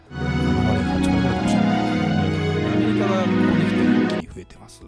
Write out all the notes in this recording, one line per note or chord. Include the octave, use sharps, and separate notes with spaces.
D#2 C#3 F#3 B3 F#5
D#2 D#3 F#3 C#4 G#5
F#5
A#2 F3 G#3 B3 D#4 F5
F#5
F#2 D#3 G#3 F#5
G#4
A#2 G#3 D#4 F4
F#4
G#2 F#3 B3 D#4 F#4
F4
A#2 F3 G#3 B3 D#4 F#4